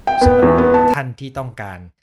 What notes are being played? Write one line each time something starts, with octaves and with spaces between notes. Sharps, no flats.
G5
B3
E2
B3
A5